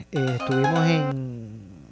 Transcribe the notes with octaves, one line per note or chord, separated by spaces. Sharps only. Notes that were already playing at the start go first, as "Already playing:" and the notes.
F#5
F5
C4 D#5
F#5
G#5
F#5